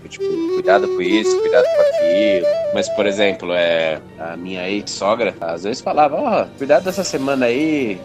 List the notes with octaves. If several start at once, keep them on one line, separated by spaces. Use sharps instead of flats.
G4
E4
F#4
F#4
F#4
E4
F#4
A4
B4
E5
D5
C#5
E5
D5
D5
E5
D5
C#5
E5
D5
E5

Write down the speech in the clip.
Tipo, cuidado com isso, cuidado com aquilo. Mas, por exemplo, é, a minha ex-sogra, às vezes falava, ó, cuidado dessa semana aí